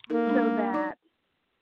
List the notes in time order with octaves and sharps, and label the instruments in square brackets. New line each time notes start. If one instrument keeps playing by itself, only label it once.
[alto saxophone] A#3 [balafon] D#4 A4 A#4
[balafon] G#3 D4
D#4 D5 D6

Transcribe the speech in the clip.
so that